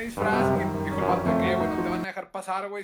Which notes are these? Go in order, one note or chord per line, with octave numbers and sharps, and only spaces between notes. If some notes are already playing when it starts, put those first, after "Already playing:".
G2
G#2 G3
B2
F#2 C3
D#3
F#2
C#4
F#2
G2 F3
F2 A3
F#4
D#4
F3